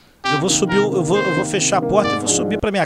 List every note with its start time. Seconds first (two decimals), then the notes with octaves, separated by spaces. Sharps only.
0.25 C3 G4
0.47 D#3 A#3
0.69 C3 A#4
0.92 D#3 A#3
1.14 C3 C5
1.37 D#3 A#3
1.59 C3
1.82 D#3 A#3
2.04 G#2 D5
2.27 F3 G#3 D4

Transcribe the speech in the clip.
Eu vou subir, eu vou, eu vou fechar a porta e vou subir para minha